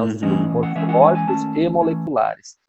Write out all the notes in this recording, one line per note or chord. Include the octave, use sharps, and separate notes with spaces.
E3 A3 C#4 D#5
F#5
E3 G#3 C#4 E5
F#5
G#5
G#5
D#3 A3 C#4 A5
E3 A3 C#4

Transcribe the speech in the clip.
os uhum. estudos morfológicos e moleculares.